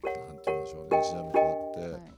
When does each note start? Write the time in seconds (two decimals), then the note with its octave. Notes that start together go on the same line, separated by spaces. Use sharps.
0.04 G4 A#4 C#5 F#5
0.47 G4 A#4 C#5 F#5
0.91 D4 G4 A#4 D#5 G5
1.34 D4 G4 A#4 D#5 G5